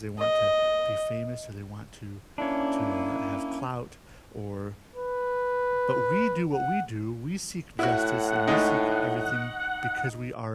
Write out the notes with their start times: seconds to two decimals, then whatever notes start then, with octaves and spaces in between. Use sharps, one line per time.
0.18 D#5
2.38 A#3 C#4 D4 E4
4.96 B4
6.53 F#5
7.79 A2 E4 F#4 F#5
8.48 G#3 A3 D#4